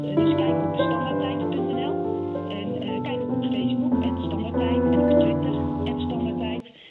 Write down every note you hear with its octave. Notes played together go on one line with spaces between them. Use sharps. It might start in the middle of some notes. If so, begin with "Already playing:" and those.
Already playing: D3
G2 E4
D4
E4
E3
E3 C5
G2 B4
F3 A4
G4
F3 F4
G4
G2 A4
F3 C5
B2 B4
A4
B2
B4
B2 C4
B2
F2 A3
E3
F2 B3
B3
E3
D4
D4
D3 E4
E2
E2
F3